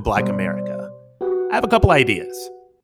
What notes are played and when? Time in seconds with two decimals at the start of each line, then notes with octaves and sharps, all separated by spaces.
0.17 B2 G3 C5 D5
1.21 F#4 G4 B4 F#5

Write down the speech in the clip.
Black America. I have a couple ideas.